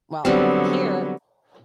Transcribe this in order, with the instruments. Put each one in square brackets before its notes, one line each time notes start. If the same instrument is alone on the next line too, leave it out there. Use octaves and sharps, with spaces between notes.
[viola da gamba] D3 F#3 [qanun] G3 B3 C4